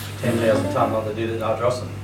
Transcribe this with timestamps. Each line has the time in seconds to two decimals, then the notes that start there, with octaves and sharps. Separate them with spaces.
0.24 A#2 F3 D#4
0.38 D#4
0.51 C#4
0.64 D4
0.77 F3 C#4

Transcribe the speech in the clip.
ten thousand tonne like they did at Ardrossan?